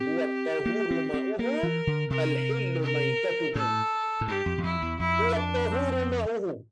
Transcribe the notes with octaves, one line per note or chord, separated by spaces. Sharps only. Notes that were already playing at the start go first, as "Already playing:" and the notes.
Already playing: C4 G4
A#3
C4
C4
A#3 A#4
E3
D3
C3 A#4
A#4
A2 A4
A2
G2 G4
F2
E2
F2 E4
E2
F2 E4
D4
C4